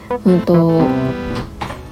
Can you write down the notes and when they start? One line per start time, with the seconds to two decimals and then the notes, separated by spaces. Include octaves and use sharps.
0.10 B3
0.28 A3 C4
0.54 E3
0.69 A3
0.79 C3 G3 B3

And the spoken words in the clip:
うんと